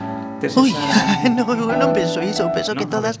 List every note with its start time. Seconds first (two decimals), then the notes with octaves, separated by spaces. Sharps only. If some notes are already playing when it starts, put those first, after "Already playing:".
Already playing: A2 G3 C#4 A5
0.70 B5
0.80 A5
0.90 G5
0.99 F#5 A5
1.69 E3 B3 D4 E5 G5
2.20 F#5
2.36 E5